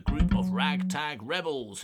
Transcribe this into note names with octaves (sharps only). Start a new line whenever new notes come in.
A#3
F3
F#3